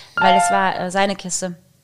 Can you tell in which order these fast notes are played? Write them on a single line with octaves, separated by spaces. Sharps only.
F6 A5 F5